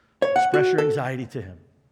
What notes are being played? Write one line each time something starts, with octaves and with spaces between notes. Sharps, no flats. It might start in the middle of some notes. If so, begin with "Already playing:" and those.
C#5
F#5
F#4
A4